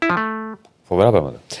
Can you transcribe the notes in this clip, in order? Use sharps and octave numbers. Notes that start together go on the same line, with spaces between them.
E4
F3
A3